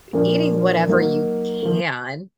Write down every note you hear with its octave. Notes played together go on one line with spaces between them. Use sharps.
A#2 F3 A#3 D4
F#3 A#3 D#4 F#4
F3 A#3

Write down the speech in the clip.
eating whatever you can mm-hmm.